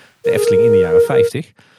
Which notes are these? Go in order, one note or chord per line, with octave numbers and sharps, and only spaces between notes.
A#4
G#4
A#4